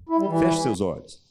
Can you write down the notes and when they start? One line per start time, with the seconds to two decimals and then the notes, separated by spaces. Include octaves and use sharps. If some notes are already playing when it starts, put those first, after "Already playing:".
0.09 E4
0.18 G3
0.28 E3